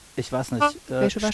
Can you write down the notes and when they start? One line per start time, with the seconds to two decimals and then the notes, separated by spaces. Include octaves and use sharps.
0.61 D4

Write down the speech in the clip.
ich weiß nicht, äh, Wäsche waschen.